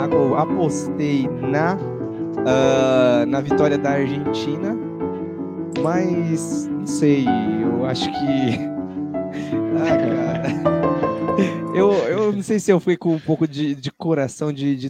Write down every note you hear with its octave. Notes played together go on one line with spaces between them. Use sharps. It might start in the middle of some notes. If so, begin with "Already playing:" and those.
Already playing: A2 E3 C5
A2 B4
E3
F#2
D3
F#2
D3
E2 B4
B2 G4
E2 A4
B2
A2
E3
A2 G4
A4
E3
B4
G2 A4
D3
G2
D3
F#2 G4
D3
F#2
D3
A2 A4
E3
A2
E3
F#2 A4
E3
F#2
E3
A2 B4
E3
A2
E3
G2
D3
G2
D3
F#2 F#5
E3
F#2
E3
G2 G5
F#5
D3
E5
G2 F#5
D3
F#2
D3
F#2 E5
D3
A2
E3
A2 E5
E3
E2
D3
E2 D5
D3 C5
A2 C5
E3
C5
A2
E3
F#2 B4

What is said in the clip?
apostei na, uh, na vitória da Argentina, mas não sei, eu acho que. ah, cara. Eu, eu não sei se eu fui com um pouco de, de coração de, de